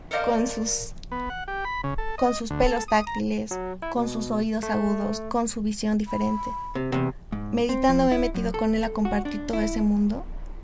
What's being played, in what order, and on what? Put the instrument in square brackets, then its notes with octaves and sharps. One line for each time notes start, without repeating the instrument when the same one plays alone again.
[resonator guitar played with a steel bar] A4 A#4 C5 D5 D#5 F5
[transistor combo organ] B3
F#5
G4
B5
C#3
A4
D#5
D2
A4
D#6
A#5
[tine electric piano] F#3
E4
B2
A3
[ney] B5
[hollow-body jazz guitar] C3
E2 C3
G#2
C4
F3
E4
F#2
A4
F#4
D4
E4